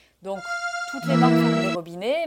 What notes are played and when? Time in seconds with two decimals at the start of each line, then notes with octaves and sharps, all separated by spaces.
0.33 F5 F6
1.00 E3 A#3 E4 E5 E6
1.34 E5 E6